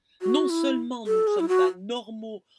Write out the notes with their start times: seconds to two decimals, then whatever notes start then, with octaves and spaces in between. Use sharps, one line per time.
0.22 F#4
0.50 E4
1.06 A4
1.27 G#4
1.40 E4
1.49 F#4